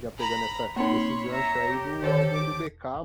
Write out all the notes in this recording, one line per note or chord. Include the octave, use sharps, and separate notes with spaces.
A#5 B5
A#3 C4 D#4 C#5 B5 C6
E5 A#5
G4
D#3 A4 C5 C#5
D6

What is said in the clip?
já pegando essa, esse gancho aí do álbum do BK,